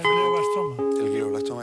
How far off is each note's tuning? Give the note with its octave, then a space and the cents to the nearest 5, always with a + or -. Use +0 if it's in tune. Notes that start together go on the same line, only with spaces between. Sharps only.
G#4 +0 C6 -45
C#4 +0 G#4 -15